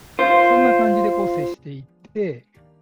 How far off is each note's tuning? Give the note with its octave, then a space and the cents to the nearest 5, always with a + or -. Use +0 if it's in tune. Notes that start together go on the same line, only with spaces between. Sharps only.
F4 -10 C5 +0